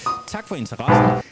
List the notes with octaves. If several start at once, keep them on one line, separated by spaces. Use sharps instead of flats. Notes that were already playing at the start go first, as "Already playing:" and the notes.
D#6
B1 G#2 B3 G4 A5